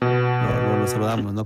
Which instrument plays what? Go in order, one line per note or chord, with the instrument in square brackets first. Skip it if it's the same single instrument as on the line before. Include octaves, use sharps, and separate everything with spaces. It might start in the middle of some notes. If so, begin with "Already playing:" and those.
[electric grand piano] B2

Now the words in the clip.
Lo, lo, saludamos, ¿no?